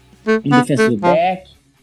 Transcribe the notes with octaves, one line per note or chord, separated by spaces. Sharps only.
A3
B3
A3
F3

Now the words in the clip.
um defensive back.